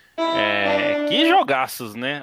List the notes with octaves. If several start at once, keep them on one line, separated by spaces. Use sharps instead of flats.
E4
D4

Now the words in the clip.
É... Que jogaços, né?